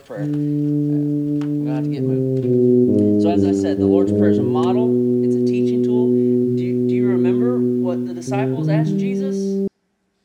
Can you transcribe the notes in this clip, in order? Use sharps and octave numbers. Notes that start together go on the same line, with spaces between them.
D3
C3
B2
G#2
G2
G2
G#2
B2
B2
C3
D#3
G3